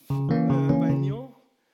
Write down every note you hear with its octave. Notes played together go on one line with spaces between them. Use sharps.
C#3
E3 A#3 C#4
C#3
E3 A#3 C#4
C#3